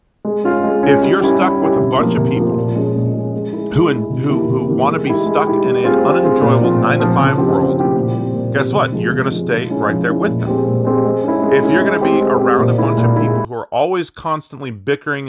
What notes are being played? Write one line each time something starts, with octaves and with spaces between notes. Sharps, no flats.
G#3
C#4 F4
G#3
C#4 F4
G3
C#4 E4 G4
G3
C#4 E4 G4
C3
F3 A#3 F4
C3
F3 A#3 F4
A#2
G#3 C#4
A#2
G#3 C#4
G#3
E4 G#4
G#3
E4 G#4
C3
E3 A#3 E4 G4
C3
E3 A#3 E4 G4
G#3
E4 G4
G#3
E4 G4
G3
C4 F4 G#4
G3
C4 F4 G#4
A#2
F3 C4 F4
A#2
F3 C4 F4
C#3
F3 C4 E4 G4
C#3
F3 C4 E4 G4
A#2
G3 C4
A#2
G3 C4
C3
F3 G#3
C3
F3 G#3
F3
G#3 C#4 E4
F3
G#3 C#4 E4
A#2
G#3 C4 G4
A#2
G#3 C4 G4
G#3
C#4 E4
G#3
C#4 E4
G#3
C4 G4
G#3
C4 G4
A#2
G#3 E4
A#2
G#3 E4